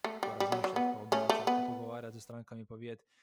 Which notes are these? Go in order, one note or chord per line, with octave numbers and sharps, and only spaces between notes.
A3
G3
G3
F#3
F#3
B3
A3 C#4
A3
B3